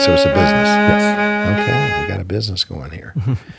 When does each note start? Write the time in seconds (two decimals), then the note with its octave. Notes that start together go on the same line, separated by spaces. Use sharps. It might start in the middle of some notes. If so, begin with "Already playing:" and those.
Already playing: C#4
0.35 G#3
1.17 G#3
1.57 G#4